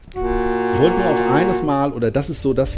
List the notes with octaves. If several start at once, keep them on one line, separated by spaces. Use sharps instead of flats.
A#2 F#4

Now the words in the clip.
Ich wollte nur auf eines Mal, oder das ist so das,